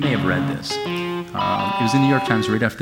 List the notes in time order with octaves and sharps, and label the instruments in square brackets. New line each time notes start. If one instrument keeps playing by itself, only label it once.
[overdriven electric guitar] D2 C#3
G#4
F3
D#5 B5
G5 B5
F#4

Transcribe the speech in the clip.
may have read this. Um, it was in the New York Times right after